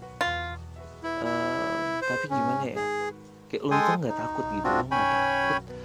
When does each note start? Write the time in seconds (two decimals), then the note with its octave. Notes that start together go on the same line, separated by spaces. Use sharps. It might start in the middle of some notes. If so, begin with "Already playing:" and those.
0.21 F4
1.03 E4
1.24 E4
2.02 C5
2.30 C#4
2.76 G#4
3.71 G#3 A4 G5 G#5 C6 D#6
4.10 D#4
4.64 C4 D4 F4 F#4
4.91 C#4 C#5 G5 G#5 B5